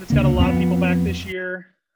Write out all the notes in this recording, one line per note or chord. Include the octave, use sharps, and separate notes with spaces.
C#2 D3 A#3
F2 B3